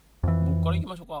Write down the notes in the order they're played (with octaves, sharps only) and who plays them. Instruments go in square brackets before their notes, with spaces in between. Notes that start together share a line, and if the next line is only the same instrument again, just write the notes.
[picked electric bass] F2 E3